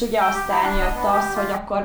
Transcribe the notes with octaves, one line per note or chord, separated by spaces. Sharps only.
G5
G4
E4
D4
D#5
B3
G4
F4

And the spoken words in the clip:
ugye aztán jött az, hogy akkor